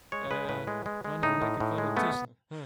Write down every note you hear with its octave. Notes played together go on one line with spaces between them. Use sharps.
G#3 C#5
G#3 B4
A2 B4
G#3
G#3
G#3
A2 D#4
A2
A2
G#3
A3 B3